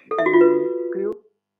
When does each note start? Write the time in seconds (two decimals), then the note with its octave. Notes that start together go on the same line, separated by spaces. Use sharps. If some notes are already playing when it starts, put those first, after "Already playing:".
0.11 A4
0.19 E5
0.26 F#4
0.33 F4
0.41 B4